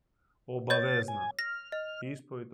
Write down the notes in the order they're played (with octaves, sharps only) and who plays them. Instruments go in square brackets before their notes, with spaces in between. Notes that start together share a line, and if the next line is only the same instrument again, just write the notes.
[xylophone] C#5 G6 [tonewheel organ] A6
[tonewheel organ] G#5
[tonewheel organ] F6 [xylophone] A#6
[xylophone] D#5